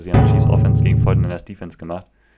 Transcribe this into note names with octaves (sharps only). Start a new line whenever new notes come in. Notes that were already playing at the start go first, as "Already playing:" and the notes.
D#2 A2 C#3 B3